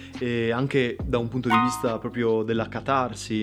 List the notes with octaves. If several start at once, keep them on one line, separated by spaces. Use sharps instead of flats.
F#5 A#5 C6 D#6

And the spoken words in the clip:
e anche da un punto di vista proprio della catarsi.